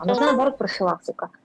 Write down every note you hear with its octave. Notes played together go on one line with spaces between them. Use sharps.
B3
A#4
C5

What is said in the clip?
А нужна, наоборот, профилактика.